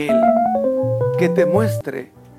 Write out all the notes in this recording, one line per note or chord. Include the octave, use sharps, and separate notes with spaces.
A#3 E5
F5
A3 E5
F5
A3 F#5
C#5
C4 C5
A#2
C3 B4
F3
F#3 C5
A2 D5